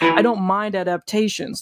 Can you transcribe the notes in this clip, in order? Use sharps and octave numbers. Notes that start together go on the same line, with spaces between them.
E3